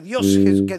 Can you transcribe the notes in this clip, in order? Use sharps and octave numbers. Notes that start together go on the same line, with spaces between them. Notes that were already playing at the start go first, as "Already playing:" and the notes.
G2